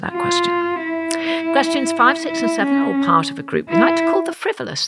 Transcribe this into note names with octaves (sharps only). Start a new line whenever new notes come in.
F4
E4
E4
C#4
E4